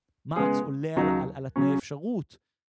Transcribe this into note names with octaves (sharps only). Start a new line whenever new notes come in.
C#3 G#3 B3 G#4
D#2 C#3 F#3 D#4
C#3 F#3 C#4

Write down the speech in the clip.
מרקס עולה על, על, על התנאי אפשרות.